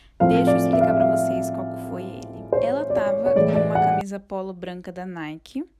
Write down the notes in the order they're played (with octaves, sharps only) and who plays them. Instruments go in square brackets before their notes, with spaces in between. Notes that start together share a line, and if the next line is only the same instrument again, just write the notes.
[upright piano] A2 F3 A3 C4 F5
D5
E5
F5
E5
F5
C5
C#5
D5
C#5
C#5
A2 E3 G#3 D5
D5
F#5